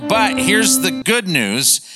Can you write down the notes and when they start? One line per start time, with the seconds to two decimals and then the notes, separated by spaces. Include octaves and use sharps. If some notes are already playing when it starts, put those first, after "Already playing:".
Already playing: D4
0.14 C4
0.37 C4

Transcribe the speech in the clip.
But here's the good news